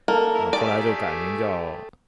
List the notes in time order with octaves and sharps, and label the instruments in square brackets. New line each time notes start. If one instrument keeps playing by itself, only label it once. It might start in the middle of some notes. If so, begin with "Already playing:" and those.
[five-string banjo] A#3 [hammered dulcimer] A4
[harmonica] E4 A#4
[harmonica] A3 G4 G#4 [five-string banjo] D5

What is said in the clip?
啊、后来就改名叫